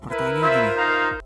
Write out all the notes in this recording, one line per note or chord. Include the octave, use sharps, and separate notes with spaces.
E4 A#4 B4
F4 C5 E5
D#4 F5 A#5